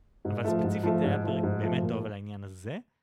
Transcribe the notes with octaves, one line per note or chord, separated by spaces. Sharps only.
G#2
F3 A3
G#2
F3 A3
G#2
F3 A3
G#2
F3 A3
A#2